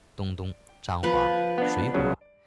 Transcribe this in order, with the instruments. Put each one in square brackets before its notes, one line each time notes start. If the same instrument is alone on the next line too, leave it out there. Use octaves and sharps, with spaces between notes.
[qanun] F3 B4
[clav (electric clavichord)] B3 D4
C2 C#3 F#3